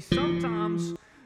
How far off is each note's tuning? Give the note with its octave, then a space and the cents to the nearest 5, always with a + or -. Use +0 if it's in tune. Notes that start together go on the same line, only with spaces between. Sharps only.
F3 -40